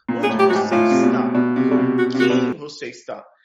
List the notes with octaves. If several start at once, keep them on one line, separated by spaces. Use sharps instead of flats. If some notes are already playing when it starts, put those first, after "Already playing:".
A#2
G#4
A2
G4
G#2 F#4
G4
A2 F4
C3
B2
B2
C3
B2
C3
F#4
C3
F#4
B2